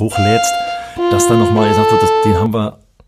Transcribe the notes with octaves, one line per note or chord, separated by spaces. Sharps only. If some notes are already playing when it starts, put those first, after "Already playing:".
F5
F4
A4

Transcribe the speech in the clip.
hochlädst, dass dann nochmal gesagt wird, dass, den haben wir